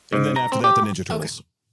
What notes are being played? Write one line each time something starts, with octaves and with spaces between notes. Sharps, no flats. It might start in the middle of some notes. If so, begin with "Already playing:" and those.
G#2
A#5
C4
G4